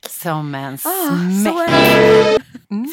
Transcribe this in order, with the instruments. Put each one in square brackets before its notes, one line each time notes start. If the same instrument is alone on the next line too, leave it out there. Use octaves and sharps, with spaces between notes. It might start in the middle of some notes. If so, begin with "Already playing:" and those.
[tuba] C#2 [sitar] A#2 E4 [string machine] A4 D#5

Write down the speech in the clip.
som en Ah, smäck. så är det.